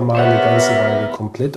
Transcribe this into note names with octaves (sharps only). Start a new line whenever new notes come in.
B3 G4 A#4 C5 C#5 E5 F#5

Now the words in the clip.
mal eine ganze Weile komplett